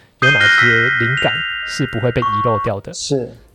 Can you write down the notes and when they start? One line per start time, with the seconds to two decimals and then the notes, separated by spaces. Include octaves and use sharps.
0.22 D#6 G6 C7 D#7 G7
0.40 F6 F#6 A#6 G7
0.58 E6 B6
1.17 F7
2.22 C#6